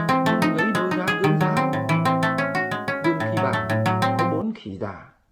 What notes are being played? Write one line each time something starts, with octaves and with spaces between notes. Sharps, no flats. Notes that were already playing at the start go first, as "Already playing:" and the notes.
Already playing: E3 G#3
C4
A3
D#4
A4
G#3
D#4
G#4
D#3
F#3
C4
A2
E3
C4
A3
C#4
F#4
G#3
C#4
E4
A2
F#3
A3
A2
F#3
C4
C4